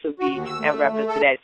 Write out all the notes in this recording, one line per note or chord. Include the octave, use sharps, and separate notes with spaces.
F#4
D#2
E6
A3
A3
A4